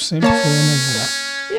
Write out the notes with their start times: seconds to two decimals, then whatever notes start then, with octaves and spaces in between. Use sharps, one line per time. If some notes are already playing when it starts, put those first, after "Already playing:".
0.23 A#3 C#4 C#5 A5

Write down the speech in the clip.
sempre foi energia. É. E